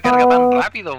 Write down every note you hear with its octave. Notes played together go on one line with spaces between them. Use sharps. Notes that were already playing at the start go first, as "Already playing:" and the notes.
B3